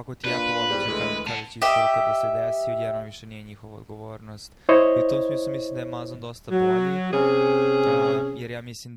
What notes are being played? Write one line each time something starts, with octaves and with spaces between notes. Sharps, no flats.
A#2 D4 F4 B4
E2 G#2 G3
D2 E3 G#3
F#5 A5
G4 D#5 E5
E4 C5 C#5 D#5
F#3
C3 C#4 G#4